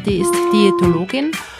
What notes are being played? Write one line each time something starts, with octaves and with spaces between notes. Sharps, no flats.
F4